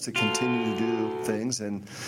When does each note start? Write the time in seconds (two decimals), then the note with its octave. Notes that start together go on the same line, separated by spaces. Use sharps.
0.16 F4 F#4 A4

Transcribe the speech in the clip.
to continue to do things. And